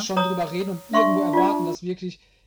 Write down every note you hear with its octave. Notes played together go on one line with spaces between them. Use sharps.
C#5 A#5 D#6
D4 E5 C6 C#6
F4 D5